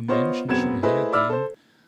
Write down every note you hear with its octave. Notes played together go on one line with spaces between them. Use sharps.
B3 F4 C5 C#5 D#5
E1 F#2 B3 C4 G#6 E7
A3 E4 G#4 B4 C5 D#5
D5 E5 B5 D6 E6 F6
A4 C5